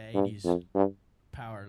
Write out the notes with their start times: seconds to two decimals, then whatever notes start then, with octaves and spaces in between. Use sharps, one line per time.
0.14 G2
0.45 F2
0.75 G2